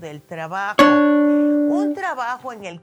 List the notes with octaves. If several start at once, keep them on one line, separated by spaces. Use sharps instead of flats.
D4 C#5